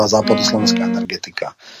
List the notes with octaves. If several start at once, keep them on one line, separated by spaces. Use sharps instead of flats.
G#3 B3
F#3 A#3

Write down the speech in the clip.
a západo slovenská energetika.